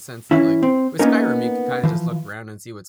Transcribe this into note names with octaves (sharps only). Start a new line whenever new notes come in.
E3 C#4 E4
C4
A#3 B3 C#4 D#4 A#4
E3 F3